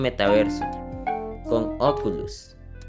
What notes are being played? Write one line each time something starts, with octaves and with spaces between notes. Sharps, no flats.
F3 D4 F4 E5 A#5
C4 G#5
A3 F#5 G5
D#4
G#4 G#5 D6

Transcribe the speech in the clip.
metaverso. con Oculus.